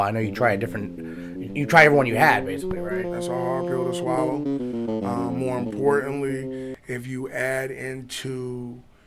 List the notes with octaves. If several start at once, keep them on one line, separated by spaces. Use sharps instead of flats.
G2
A2
G2
F2
F2
E2
F2
F#2
G2
A2
A2
A#2
B2
C3
C#3
F#3
F3
F#3
F3
E3
D#3
D3
C#3
B2
A#2
A2
G2
F#2
F2
F#2
G2
A2
G#2
A2
C3
C#3
C3
C3